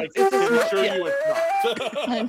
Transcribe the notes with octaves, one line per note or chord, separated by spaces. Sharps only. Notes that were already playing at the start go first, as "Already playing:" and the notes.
G4
G4
A#4
E5
E5
C#5
C#5
D#5
E5
G5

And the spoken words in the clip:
it's, it's a small. assure yeah. you it's not. I'm